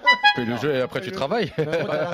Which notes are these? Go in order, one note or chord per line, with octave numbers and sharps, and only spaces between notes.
B5
G#5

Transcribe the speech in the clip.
Tu payes le jeu et après tu travailles.